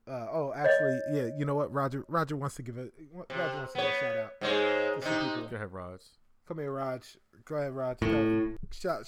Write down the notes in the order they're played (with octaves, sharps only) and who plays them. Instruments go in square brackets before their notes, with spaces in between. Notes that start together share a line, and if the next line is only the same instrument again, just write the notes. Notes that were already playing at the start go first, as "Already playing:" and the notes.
[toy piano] C#5 D#5
[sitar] C3
B3 C#5
G#2 G#3 C#5
C3 D#4
[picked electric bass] A2